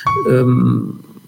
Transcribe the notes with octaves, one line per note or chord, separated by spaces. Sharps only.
C#6